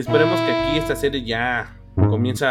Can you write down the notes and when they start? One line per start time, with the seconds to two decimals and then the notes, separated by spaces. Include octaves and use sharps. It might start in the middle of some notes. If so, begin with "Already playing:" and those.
Already playing: B2
0.08 A#2 E4
1.97 F#2
2.01 G#2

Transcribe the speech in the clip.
esperemos que aquí esta serie ya comienza